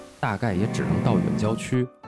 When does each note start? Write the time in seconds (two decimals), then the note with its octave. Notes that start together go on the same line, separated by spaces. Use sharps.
0.46 B2 D#3 F3 G3 A3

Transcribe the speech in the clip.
大概也只能到远郊区。